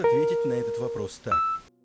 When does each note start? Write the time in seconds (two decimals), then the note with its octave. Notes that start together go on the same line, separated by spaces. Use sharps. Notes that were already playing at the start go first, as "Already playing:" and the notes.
0.04 A#4
1.32 E6